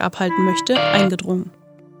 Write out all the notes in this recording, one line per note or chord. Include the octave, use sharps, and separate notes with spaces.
E4
D#3 D5 F5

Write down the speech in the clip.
abhalten möchte, eingedrungen.